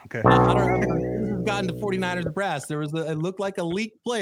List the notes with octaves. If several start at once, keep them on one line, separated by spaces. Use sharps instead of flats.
B1 B2 C4 A5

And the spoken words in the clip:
Okay. Uh, I don't. I'm this has gotten to 49ers brass. There was a, it looked like a leaked play.